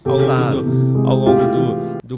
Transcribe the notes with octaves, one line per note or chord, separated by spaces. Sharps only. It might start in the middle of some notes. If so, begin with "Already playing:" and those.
C3 G4 A4
E3
C3
G#3
A2 F4 G4
E3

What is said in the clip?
ao longo, Claro. do, ao longo do, do